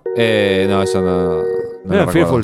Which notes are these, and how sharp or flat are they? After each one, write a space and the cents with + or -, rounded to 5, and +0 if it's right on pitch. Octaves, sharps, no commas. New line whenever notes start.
F#4 +20 A#4 +0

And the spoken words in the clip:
Eh, no, eso no. No ¿No era Fearful recuerdo.